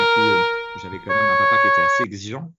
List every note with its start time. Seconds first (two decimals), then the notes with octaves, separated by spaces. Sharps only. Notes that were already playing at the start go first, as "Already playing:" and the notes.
Already playing: A#4
1.10 C#5